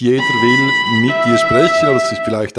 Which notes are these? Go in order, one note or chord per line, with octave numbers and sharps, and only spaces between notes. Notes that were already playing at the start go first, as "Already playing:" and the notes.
B5
E5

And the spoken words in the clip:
jeder will mit dir sprechen, oder es ist vielleicht